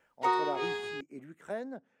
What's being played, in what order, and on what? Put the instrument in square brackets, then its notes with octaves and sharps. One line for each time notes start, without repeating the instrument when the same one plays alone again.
[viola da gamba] F#4 [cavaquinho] A#4 F#5 D#6
[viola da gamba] G#4